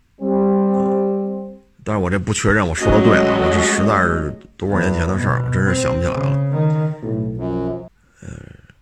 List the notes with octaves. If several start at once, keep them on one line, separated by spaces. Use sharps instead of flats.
G3 C4
F#3 G#3 A3 C#4 F#4 D#5
E2
B2
C4
C#3
D#3
B1 A2
F#2 F3